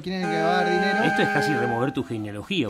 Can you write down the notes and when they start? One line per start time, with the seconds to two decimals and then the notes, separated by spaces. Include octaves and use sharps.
0.23 G#3 G5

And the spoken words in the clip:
¿Quién es el que me va a dar dinero? Esto es casi remover tu genealogía.